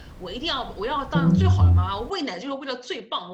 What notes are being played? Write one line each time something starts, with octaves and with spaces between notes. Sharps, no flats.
E3
F#3
F#2
G2
F2